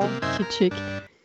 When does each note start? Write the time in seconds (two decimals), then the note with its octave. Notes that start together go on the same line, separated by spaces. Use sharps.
0.01 C3 A#3
0.22 F#2 C3 D#4 C5 E5 G#5
0.42 A#4
0.71 G2 D4